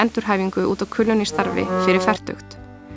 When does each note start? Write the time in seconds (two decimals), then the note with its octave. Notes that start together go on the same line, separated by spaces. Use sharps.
1.29 D#3
1.38 A#3
1.47 F3
1.55 A#3
1.64 F#3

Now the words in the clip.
endurhæfingu út á kulunni starfi fyrir færtugt.